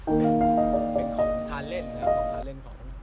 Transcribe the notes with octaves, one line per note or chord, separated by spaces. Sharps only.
D#3 A#3 G5
F5
F5
D#5
D5
D5
D#5
F5
D#5